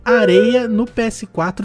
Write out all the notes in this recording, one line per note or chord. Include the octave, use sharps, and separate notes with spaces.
B4
B4